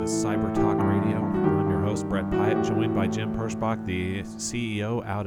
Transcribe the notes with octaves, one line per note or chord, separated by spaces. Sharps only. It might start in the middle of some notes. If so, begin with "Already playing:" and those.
Already playing: A2 E3 A4
E3
A2
E3 G4
G2
E3
G2
F#4
D#3 G4
G2
D#3
G2
E3 F#4
G4
A2 F#4
E3
A2